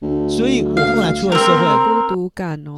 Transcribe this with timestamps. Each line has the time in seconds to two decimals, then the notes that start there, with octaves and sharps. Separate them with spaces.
0.02 D2
0.77 F5
1.32 C4 A#4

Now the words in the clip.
所以我后来出了社会，哦、孤独感哦。